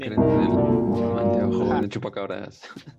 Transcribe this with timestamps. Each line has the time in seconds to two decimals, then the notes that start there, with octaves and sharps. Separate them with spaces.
0.17 C2 D#3
0.35 A#2 F#3
0.52 C2 D3
0.70 A#2 F#3
0.87 G2 A#2
1.06 F#3 A#3
1.23 G2
1.41 F#3 A#3